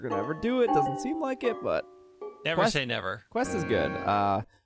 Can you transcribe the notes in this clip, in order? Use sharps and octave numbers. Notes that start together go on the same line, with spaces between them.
D#4 A#4 F5 C#6
D#5
D4 D#4 G4 C5 G5
C5
F#4 D5 F5 D6
G#4
F#2 A#2 D#3 C4 C#5 G5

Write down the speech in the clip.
gonna ever do it. Doesn't seem like it, but Never Quest- say never. Quest is good. Uh,